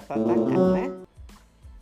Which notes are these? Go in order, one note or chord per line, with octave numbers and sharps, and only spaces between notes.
A2
A#2
A2
C3
F#3